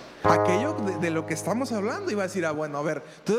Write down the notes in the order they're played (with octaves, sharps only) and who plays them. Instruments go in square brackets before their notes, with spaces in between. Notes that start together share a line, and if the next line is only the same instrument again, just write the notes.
[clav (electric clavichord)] G#2 G#3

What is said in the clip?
aquello de, lo que estamos hablando y va a decir, ah, bueno, a ver, tú